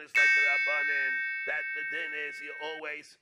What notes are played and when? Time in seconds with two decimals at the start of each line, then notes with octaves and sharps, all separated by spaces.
0.15 G6 A#6 C#7 E7